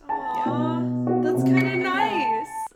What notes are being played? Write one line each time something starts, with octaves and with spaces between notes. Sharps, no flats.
A5
B2
F#4
C3
C#7
A5